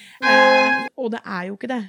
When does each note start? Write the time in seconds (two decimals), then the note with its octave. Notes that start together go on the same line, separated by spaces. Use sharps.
0.23 C4 C5 G#5